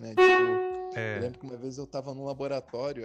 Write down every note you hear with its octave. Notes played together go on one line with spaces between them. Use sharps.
F#4